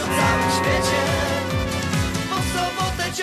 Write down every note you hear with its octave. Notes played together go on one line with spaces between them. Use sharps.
F#2 C3 F#3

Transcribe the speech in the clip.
o całym świecie sobotę